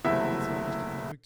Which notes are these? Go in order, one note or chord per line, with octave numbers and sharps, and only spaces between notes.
F#1 E2 C3 F#3 A3 E4 E5